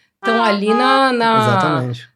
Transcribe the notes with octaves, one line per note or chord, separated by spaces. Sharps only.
G4
F4
G#4